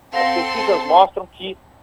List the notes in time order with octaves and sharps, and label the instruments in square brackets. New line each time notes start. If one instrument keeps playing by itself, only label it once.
[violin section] C4 A4 C6 [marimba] F5 F#5 A#6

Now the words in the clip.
As pesquisas mostram que